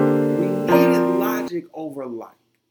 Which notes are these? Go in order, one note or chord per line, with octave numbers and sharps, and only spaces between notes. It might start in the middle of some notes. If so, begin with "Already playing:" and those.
Already playing: D3 A#3 D4 G4 C5
F3 C4 F4 A#4 D5